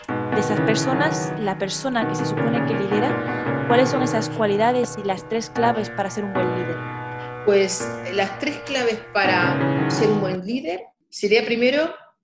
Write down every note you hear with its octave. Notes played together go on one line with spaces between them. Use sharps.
G#2 B2
B2 D#3
D#3
C#3 E3
D#3 F#3
B2 D#3
B2 D#3
A#2 C#3
A#2 C#3
A#2
G#2 B2
A#2
G#2 B2
A#2 C#3
B2 D#3
B2 D#3
B2
A#2
G#2 B2
A#2
G#2 B2
A#2 C#3
C#3 E3
D#3 F#3
B2 D#3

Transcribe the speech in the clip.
De esas personas, la persona que se supone que lidera, ¿cuáles son esas cualidades y las tres claves para ser un buen líder? Pues eh, las tres claves para ser un buen líder sería primero